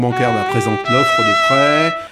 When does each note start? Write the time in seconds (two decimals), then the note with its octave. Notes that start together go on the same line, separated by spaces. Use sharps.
0.12 F#4
0.49 G4
0.87 E5